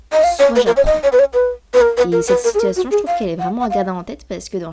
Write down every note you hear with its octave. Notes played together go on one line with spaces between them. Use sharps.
D#5
F5
C#5
B4
A#4
C#5
D#5
C#5
B4
C#5
B4
B4
A#4
B4
A#4
B4
A#4
G#4
A#4
F#4
G#4
F5
F#5
F#5
F5